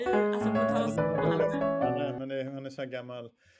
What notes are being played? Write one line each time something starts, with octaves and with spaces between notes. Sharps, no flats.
F#4
G#3 G#4
A2
C#5 E5
A2
E3 B4 D5
C#5
G#4 B4
E3
B4 D5
C#4
C#5 E5
B2 D5 F#5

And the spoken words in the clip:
I, alltså på tal om han bor där Södermalm? fortfarande, men det, han är så här gammal.